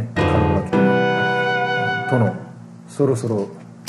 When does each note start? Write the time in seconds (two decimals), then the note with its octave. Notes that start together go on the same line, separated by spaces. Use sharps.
0.16 F2 D3 F3 F#3 D#4 B4 A#6
0.73 C3 E3 G3 B4 F#5